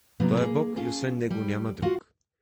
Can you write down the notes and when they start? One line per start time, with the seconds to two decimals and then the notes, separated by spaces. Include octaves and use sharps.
0.20 C3 F#3 A#3 B3 D#4
0.40 A#3 G#4
0.76 C#4 F4 G#4 A4
1.30 G3
1.82 F4 F#4 F5 F#5